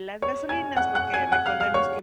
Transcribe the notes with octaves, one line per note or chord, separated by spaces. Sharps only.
C#5 C#6
G#5 G#6
F#5 F#6
F#5 F#6
G#5 G#6
F#5 F#6
F5 F6
F5 F6
C#5 C#6